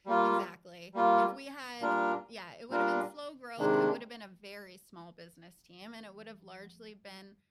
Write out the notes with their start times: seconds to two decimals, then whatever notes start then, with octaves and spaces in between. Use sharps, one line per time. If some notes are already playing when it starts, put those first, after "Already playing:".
0.06 G3 A#3 F4
0.94 G3 A#3 F4
1.81 A#2 G3 D4 F4 A#4
2.70 A#2 G3 D4 F4 A#4
3.58 C3 D#3 G#3 D4